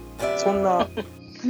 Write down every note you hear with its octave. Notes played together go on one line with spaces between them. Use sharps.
F#2 C3 B3 F#4 D5 E5